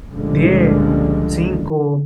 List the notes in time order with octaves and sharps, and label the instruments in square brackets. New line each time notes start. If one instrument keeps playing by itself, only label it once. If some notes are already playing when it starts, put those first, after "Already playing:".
[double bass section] C#2 A#2 D3 F3 G3 G#3